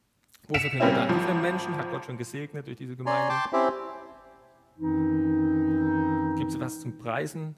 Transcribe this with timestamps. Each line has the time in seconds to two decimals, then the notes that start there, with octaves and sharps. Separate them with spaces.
0.54 B6 C#7 D7 E7 F7
0.80 C#3 G3 A#3 C4 C#4 E4
1.09 G#1 F3
3.06 C#4 C#5 D5 G#5 A#5 C6
3.29 G5 A5 C6 D6
3.53 C4 C#4 E4 G4 C5 E5
4.78 F#2 D#3 E3 C4 D#4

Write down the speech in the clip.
Wofür können wir danken? Wie viele Menschen hat Gott schon gesegnet durch diese Gemeinde? Gibt es was zum Preisen?